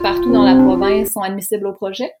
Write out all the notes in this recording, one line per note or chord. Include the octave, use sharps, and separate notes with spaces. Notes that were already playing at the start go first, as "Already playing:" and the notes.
Already playing: F4
C3 G3 C4
D4
F4
G4